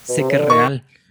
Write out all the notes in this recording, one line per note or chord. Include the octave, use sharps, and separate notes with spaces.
B2
C3
C#3
D3
D#3 C#6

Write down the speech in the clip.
Sé que es real.